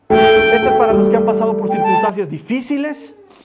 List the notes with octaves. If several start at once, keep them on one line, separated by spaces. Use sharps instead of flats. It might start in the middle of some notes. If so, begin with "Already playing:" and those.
A3 G5
A3
A3
G3
G5
A5